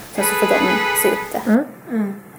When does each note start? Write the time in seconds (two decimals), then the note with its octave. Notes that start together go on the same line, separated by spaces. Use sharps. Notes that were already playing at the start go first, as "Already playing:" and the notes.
0.17 G#4 A4 B4 A5 B5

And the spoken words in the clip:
sen så får de sy upp det. Mm.